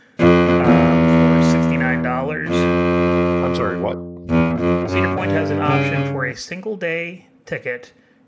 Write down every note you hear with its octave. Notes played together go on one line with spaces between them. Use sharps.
F2
E2
F2
E2
F2
F#2
G2
C#3